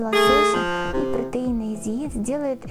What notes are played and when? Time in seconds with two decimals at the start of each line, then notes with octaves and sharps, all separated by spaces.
0.14 A3 G#4
0.54 F3
0.93 C3